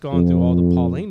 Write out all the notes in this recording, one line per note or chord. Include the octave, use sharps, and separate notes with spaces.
F2